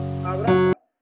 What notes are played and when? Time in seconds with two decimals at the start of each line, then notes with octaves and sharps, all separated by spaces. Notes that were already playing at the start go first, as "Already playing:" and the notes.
Already playing: F#2 C#3
0.47 F#3